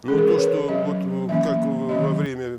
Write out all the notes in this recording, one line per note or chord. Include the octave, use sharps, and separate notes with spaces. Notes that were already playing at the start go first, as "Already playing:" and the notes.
E3 G#3 C#4 G#4
A#4
B4
C#5
F#3 C#4 D#5
E3 A#3 C#4 E5
D#3 F#3 C#4 D#5